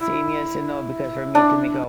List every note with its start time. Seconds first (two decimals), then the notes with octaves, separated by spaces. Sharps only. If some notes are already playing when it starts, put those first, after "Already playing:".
Already playing: E4
1.35 D4